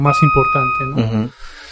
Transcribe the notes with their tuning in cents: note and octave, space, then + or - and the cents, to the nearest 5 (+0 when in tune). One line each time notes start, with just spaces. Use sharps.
D#6 +10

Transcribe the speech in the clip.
más importante, ¿no?